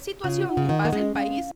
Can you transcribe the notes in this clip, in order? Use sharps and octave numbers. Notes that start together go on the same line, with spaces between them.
C#3 F4
F#5
C#3
D#3 D#5
A#3
G#3 C#4
G#3 F5